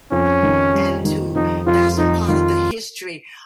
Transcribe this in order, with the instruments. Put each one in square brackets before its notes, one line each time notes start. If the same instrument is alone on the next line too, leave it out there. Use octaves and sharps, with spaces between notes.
[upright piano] F2 [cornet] C#4
[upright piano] D#3
G3
D#3
[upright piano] F2 [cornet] D#4
[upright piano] F2 [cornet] F4
[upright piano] F2 [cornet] D#4
[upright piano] D#3 [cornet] F4